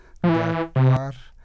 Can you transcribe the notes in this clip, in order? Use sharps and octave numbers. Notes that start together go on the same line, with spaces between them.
F3
E3
C3